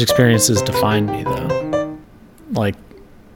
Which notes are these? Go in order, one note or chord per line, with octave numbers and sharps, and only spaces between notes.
D5
D#3
C5
C3 C5
B4
D#3 G#4
G4
C3 B4
C5
D#3
D5